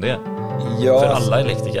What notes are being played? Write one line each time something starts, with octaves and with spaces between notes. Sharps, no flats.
A3
A3
G3
A2
C3
A2
A2
C3
A2
C3
A2